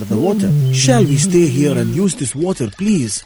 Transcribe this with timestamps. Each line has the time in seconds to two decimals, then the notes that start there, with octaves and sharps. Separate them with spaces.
0.10 G3
0.15 A3
0.38 G3
0.50 D3
0.61 C3
0.83 C3
1.06 D3
1.23 G3
1.29 F3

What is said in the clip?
the water. Shall we stay here and use this water, please?